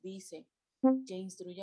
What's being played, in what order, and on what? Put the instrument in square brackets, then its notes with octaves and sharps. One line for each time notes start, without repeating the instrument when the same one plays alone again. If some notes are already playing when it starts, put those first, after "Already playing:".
[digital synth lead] C4